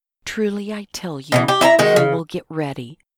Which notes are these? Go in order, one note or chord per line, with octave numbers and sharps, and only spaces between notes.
B2 D#3 E3
G4
E4 E5 G#5 A#5
D#3 G#3 F#4
C#3